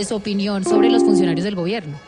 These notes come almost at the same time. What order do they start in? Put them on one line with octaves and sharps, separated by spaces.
F4 G4 C#4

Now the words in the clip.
De su opinión sobre los funcionarios del gobierno.